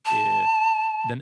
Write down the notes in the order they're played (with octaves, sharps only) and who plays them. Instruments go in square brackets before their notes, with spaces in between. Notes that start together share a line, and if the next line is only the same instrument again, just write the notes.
[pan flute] A5